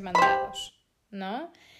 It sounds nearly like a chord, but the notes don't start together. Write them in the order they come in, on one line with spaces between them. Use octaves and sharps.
B5 C5 G4